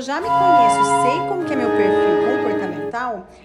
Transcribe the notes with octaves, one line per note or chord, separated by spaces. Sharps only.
C#3 F5 B5
A2 D4 D#4 G#4